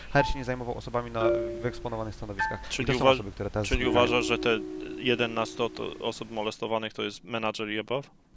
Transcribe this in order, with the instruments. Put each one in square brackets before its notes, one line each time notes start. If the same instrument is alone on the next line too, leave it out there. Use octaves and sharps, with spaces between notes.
[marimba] A5
F4 D5
A5 G6 A6
[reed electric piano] D#4 F#4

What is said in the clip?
HR się nie zajmował osobami na wyeksponowanych stanowiskach. Czyli, uwa osoby, czyli uważasz, że te 1 na 100 osób molestowanych to jest menadżer i above?